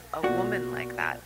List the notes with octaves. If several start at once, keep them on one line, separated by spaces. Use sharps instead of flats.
B2 A#3 F4 F#4 A#4 D5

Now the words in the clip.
a woman like that.